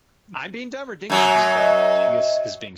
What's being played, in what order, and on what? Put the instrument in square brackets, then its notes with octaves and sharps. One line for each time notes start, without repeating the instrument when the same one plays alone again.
[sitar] F#2 F#3
[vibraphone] D#5 E5